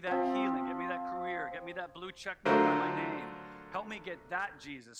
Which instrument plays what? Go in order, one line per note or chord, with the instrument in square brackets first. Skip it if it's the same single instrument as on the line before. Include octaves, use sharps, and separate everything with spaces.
[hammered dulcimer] F3 C4
[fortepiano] D3 F#3 A3 F4 A#4 C5